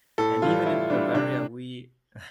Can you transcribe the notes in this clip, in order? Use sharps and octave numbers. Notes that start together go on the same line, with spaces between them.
A2 A4
E3 G3 F4
A2 E4
E3 G3 D4
C3 D4